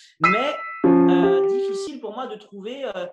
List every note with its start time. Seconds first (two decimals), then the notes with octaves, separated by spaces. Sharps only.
0.24 E6 B6 C7 D#7
0.84 F3 C#4
1.23 G4